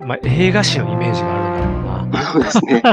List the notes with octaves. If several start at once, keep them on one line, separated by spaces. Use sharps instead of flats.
C2 B2 E3
F3
B1 F#3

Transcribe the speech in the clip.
まあ、映画史のイメージがあるんだろうな。そうですね。